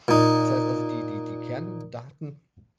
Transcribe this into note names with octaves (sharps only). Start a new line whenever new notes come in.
A#2 D#4